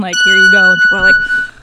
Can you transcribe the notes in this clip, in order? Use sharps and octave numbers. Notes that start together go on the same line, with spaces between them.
F#6